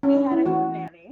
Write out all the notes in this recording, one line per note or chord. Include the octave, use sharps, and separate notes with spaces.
C#4
D4
E4
E3 A3 C#4 F#4